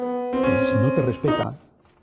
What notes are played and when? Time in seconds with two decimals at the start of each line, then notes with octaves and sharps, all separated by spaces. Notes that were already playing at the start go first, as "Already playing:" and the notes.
Already playing: B3
0.33 C4
0.43 C#4
1.28 D#4